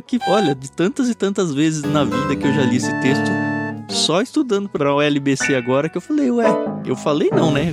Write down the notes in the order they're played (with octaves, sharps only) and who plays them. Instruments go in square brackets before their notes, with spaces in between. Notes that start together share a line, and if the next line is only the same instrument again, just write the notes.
[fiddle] G5
[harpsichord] E2 D4 G#4 [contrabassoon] G2
[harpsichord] E2 B4 [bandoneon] C5 E6
[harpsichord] A2 [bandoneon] B4 A5
[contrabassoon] D3 [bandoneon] A3 A5
[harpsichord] A2 A#3
G2 A#3
[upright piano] F#6 A6 A#6 C#7 D7 E7
D4 A4 B4 D#5 E5 B5
G#1
A1 C3 A4 D#5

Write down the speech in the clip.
que, olha, de tantas e tantas vezes na vida que eu já li esse texto, só estudando para o LBC agora que eu falei, ué, eu falei não, né?